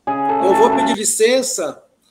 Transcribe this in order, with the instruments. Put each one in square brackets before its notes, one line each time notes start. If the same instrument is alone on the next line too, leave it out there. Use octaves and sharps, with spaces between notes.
[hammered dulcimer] C#3 G#4
A4
F#3 A3
A4
C#3 A4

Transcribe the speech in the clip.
eu vou pedir licença